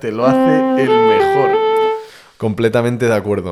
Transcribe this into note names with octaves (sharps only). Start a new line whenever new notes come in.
C4
A4
G4
A4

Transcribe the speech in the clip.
te lo hace el mejor. Completamente de acuerdo.